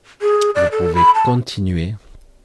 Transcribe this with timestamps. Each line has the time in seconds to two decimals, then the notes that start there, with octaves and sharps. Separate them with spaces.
0.22 G#4
0.55 D5
0.72 A4
0.95 B5
1.15 A5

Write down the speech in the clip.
vous pouvez continuer,